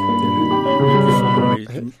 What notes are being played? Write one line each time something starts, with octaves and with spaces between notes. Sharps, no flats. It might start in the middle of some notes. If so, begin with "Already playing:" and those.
Already playing: G2 B5
A#3
G2
D#3
G4
C#4
C#3
G3
B2
B3
B2